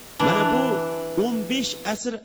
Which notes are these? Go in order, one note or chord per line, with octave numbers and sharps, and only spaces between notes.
E3 D4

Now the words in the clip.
mana bu o'n besh asr